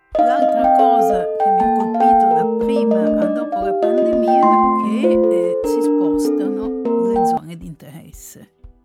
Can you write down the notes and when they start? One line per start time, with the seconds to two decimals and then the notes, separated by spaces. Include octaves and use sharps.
0.15 D#5
0.18 D#4 F5
0.34 F5
0.39 C4 D#5
0.49 F5
0.59 C4
0.64 G5
0.79 A4 F5
1.00 A4
1.10 D#5
1.20 A4
1.40 A4 G5
1.60 A#3 A5
1.80 A#3 A5
1.94 F5
2.00 A4 G5
2.21 A4
2.31 A#4
2.41 A3
2.61 A3 A#4
2.76 D5
2.81 A3
2.91 D#5
3.01 D4
3.07 D#5
3.22 D#4 D5
3.42 D#4
3.52 F5
3.62 G4
3.83 F4 D#5
3.98 A#3 D#5
4.13 D#5
4.22 F4
4.28 G5
4.43 A3 C6
4.64 C4
4.83 A3
5.03 F4 C5
5.24 A4
5.44 A4
5.64 D4 A#4
5.84 D4
6.04 D4
6.25 C4 A4
6.45 C4
6.65 C4
6.85 A#3 A#4
7.05 A#3
7.16 G5